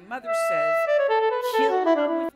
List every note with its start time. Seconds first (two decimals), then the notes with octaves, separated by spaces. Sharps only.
0.23 E5
0.87 D5
0.99 C#5
1.09 A4
1.21 A4
1.31 B4
1.42 B4
1.53 A4
1.69 F#4
1.85 E4
1.96 D4
2.08 E4